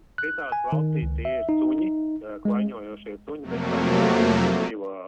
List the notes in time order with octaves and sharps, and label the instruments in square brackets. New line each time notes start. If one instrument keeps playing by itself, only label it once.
[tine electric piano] F#6
G#5
D#3
C#2
E5
D#4
G#3
[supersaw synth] F2 C3 F#3 A3 A#3